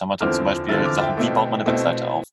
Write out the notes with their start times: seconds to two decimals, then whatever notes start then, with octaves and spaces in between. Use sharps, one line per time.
0.20 E2 D3 F3 C4 E4 D6 F6
0.68 E2 D3 F3 C4 E4 F6 A6
0.85 D6 F6
1.02 E5 G5
1.17 B2 A3 C4 E4
1.66 B2 A3 C4 E4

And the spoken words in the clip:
Haben wir dann zum Beispiel Sachen, wie baut man eine Webseite auf?